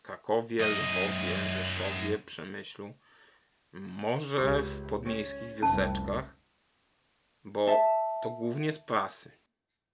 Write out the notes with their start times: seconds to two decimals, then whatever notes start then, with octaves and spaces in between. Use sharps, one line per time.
0.59 F#2 D#5
4.38 C#2 G4
5.05 C#4
5.62 F1 C2 C#4 A5
7.67 E5 A5